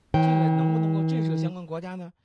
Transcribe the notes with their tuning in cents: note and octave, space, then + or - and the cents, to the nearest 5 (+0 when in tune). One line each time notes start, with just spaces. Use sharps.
E3 -45 C#5 -40 G5 -10